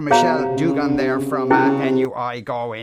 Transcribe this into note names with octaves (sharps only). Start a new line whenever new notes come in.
B2 G#4 C#5 F5 A#5
C3
C#3
D3
C3
C#3
C3
C#3 C#4 E4 G#4
C3
C#3
C3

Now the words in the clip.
Michel Dugon there from uh, NUI Galway.